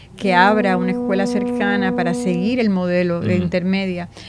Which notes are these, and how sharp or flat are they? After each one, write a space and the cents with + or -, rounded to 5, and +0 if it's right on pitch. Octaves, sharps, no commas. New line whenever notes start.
B3 -20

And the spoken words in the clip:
que abra una escuela cercana para seguir el modelo de intermedia